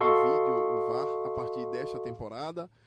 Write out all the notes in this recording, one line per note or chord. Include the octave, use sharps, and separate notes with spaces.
F#4 A4 D#5 F5 C6 C#6